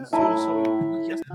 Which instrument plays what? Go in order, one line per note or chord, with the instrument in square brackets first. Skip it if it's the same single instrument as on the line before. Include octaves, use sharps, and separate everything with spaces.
[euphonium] A2 [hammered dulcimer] E4 [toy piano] E5 A5 A#5